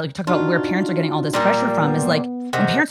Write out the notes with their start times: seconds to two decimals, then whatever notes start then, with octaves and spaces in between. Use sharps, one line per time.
0.27 D4 D#4 F4 F#4
1.33 A#2 G3 A#3
1.84 B3
2.53 C3 D#3 F#5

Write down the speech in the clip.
like, talk about where parents are getting all this pressure from is like, when parents